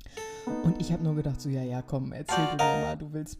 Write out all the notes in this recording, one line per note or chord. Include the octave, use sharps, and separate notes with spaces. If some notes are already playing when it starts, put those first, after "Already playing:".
A4
B3 D#4
F4 F#4 D5 A5 G6
A#4 D#5 F5 F#5 A5 A#5